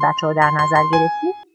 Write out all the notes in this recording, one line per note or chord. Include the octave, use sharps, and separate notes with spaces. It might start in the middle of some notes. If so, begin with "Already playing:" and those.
Already playing: C6
C6
C6
C6
G#5